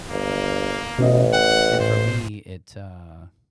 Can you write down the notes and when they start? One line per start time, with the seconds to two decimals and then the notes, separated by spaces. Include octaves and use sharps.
0.10 G1 A#3
0.99 A1 B2 C#4 D#5
1.33 F#5 G5
1.80 A2 C5